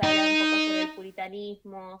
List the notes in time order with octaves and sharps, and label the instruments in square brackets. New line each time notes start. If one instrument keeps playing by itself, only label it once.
[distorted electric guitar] D#4